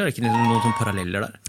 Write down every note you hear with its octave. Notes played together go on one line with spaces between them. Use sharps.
G#5
A#5
C#6
A#5
C#6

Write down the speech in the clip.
Er det ikke liksom noen sånne paralleller der?